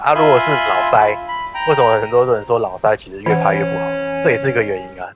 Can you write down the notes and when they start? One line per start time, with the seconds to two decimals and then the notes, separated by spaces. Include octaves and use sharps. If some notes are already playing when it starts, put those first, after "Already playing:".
0.15 F4 E5 G#5 B5 C6
1.28 B5
1.55 G5 A#5
3.26 E3 C#4 F#5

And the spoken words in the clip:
啊，如果是老塞，为什么很多人说老塞其实越拍越不好？这也是一个原因啊。